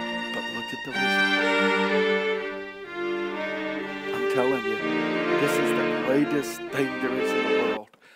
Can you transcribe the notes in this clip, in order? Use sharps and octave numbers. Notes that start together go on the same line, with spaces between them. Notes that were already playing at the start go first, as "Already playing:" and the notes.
Already playing: F3 A#3 D4 A#5
G3 D4 G5
A#4
A4
G4
D3 G3 D4 F4
D#4
G4
D3 F3 A#3 D#4
F4
D#4
F4
G3 C4 D#4 G4
A4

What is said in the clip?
but look at the results. I'm telling you, this is the greatest thing there is in the world